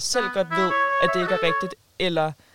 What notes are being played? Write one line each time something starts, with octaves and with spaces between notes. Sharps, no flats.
B3
E4
C#5
C#5
E5
F#4
A4
C#5